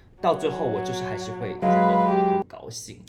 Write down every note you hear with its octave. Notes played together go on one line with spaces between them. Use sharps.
F#3
F#3 G#3 B4 F5
G4